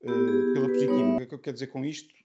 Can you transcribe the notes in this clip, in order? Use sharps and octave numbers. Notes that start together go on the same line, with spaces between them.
B3 E4 G4
G#4
G4
B4
G3 B3 D#4 C#5
E5